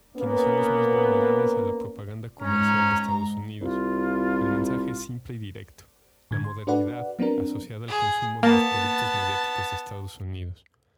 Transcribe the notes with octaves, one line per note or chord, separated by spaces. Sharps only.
A#3 B3 C#4
G#2 C#4 A#5
C2 F4
A2 D3 G#6
C6
D4 F#4 A4 B4 D5 F#5
F#3 B3 C4 D4 A#4
G#4
A#3 B3 A5